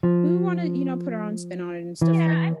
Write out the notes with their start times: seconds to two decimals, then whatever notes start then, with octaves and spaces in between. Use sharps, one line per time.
0.03 F3
2.01 E3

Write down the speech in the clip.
we want to you know put our own spin on it and stuff Yeah, like I that.